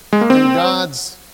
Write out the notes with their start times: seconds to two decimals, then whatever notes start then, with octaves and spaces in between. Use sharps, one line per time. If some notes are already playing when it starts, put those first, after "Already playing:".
0.13 G#3
0.21 A#3
0.30 C4